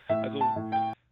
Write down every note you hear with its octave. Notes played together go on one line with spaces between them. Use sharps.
A2 E5
A5
A2
G5